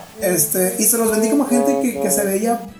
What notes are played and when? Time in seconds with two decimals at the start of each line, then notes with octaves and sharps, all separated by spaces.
0.15 A3
0.59 A#3
1.04 A3
1.49 C#3
1.93 C#3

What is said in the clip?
Este, y se los vendí como a gente que, que se veía